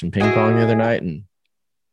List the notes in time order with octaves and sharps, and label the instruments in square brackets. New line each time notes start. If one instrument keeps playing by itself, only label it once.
[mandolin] E4 G#4 D#5 G#5 [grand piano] F#4